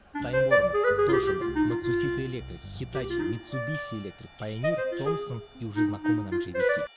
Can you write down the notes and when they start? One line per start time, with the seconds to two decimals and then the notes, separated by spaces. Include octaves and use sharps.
0.15 D4
0.34 C5
0.51 D5
0.74 G#4
0.84 B4
0.98 G#4
1.09 F4
1.13 G4
1.26 G4
1.41 F4
1.56 D#4
1.69 F4
1.83 F4
2.95 G4
3.10 F4
3.19 D#4
3.23 F4
3.51 D5
4.64 D#5
4.78 C5
4.92 F4
5.06 G#4
5.76 D#4
6.04 D#4
6.32 F4
6.55 C5
6.60 B4
6.69 D5